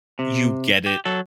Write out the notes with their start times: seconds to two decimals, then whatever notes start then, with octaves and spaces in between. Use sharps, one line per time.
0.19 C3
0.86 G4
1.05 F#3 A4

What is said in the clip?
you get it,